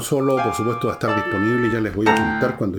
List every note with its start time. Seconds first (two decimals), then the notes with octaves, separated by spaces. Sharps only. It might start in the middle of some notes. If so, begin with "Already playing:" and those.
0.21 D6
0.37 F5 G5 G#5
1.08 A4 D5 A5 E6
2.06 D2 A2 A4 G5 A5 A#5